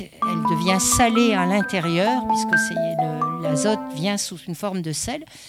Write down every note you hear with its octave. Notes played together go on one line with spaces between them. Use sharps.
A3 D6
B5
B3 D6
D6
C4 E6
B5
B3 G6
E6
A3 A5
A5
G6
E5
B3 F#5
D6
C4 D5
A5